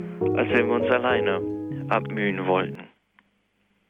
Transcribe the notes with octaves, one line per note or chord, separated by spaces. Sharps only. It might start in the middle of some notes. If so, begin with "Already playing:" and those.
Already playing: F3 G#3
G#2 F#4 A#4
G#2 G#4 B4
B3 A#4 C#5
G#2 G#4 B4
D#4
C#3
G#3
C#3
G#3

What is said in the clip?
als wenn wir uns alleine abmühen wollten.